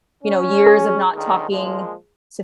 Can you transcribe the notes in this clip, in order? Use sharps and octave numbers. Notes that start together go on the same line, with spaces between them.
C#4
G#4
C#2 D3 D#3
A#2 F3 G#3